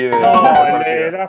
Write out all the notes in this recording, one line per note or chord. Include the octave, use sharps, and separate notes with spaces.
A#5
F5
C#6
G5
F#5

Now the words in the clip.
de. No, el de era